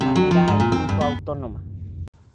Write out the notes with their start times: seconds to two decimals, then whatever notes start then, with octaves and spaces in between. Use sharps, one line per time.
0.01 C3
0.16 F#3
0.31 F3
0.48 G#2
0.60 A#2
0.72 C4
0.89 G2
1.01 B3